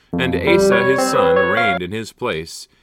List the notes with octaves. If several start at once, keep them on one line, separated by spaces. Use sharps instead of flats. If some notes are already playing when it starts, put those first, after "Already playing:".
F2
G3
C#5
C4
B4
C#5
F5